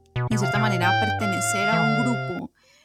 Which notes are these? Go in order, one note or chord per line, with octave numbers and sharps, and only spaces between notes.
B2
B2
C3 F5
C3
B2
A2 G5
G2
A2 F5
D3
E3
D3
C3